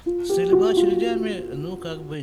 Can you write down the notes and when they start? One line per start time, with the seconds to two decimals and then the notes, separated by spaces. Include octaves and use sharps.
0.06 F4
0.29 G4
0.52 F#4
0.77 F4